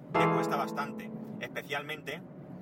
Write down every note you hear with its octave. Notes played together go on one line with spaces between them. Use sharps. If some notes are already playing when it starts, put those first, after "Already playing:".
E3 G#3 A3 F5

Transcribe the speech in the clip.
le cuesta bastante, especialmente